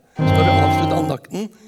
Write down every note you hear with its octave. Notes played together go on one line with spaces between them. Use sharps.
F#2 D#3 C4